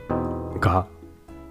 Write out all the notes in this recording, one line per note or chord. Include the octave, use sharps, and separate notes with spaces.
E2 B2 C4 D#4